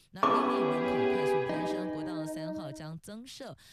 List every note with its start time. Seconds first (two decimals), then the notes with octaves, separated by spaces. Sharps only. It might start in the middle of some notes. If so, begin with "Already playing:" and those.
0.23 B3 C#4 E4 G4 G#4 B4 D6
1.49 D#4